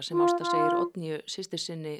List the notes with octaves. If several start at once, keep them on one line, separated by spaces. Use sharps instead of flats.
F4
F4